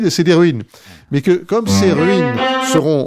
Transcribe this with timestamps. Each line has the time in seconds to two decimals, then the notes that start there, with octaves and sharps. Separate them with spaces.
1.66 G2
1.98 B3
2.39 C4